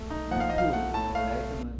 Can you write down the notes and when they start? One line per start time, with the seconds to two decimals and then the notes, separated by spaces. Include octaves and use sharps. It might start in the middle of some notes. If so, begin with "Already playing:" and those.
Already playing: A3
0.10 D#4
0.31 F3 F#5
0.40 F5
0.50 D#4 D#5
0.58 F5
0.73 A3 F#5
0.94 A2 A5
1.15 A3 F5
1.35 A3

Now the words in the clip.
那么故意再来这么